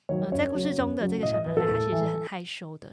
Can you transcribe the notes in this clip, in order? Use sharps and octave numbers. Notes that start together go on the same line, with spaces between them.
D#3 F#3 C#5
F#2 C#5
C#3 F#3
F#2
C#3 F#3
A2 D#5
D#5
E3 B4
A4
A2
E3